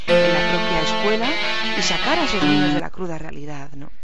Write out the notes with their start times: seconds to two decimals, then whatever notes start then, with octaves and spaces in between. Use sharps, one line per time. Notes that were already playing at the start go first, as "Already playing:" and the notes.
0.09 F3 A3
1.24 G#3
1.44 A3
1.64 A3
1.77 G#3
1.82 F#3
2.02 G#3
2.22 F#3
2.41 D3 F#3